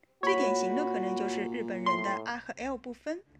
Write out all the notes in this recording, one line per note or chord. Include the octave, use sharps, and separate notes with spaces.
A#2 F#4 C#5 B5
A2 C6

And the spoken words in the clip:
最典型的可能就是日本人的 r 和 l 不分。